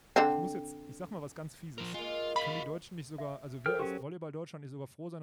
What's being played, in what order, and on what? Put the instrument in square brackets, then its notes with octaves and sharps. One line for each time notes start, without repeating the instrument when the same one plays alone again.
[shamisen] D3 C4
[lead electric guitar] F3 A#4
[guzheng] G#3 A#3 [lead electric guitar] F4
[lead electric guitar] F#4 F5 [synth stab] B5
[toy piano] E5
[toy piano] A4 A#4 C5 [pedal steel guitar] G5 F6
[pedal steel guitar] F#3 C#4 [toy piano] G4 G5 C#6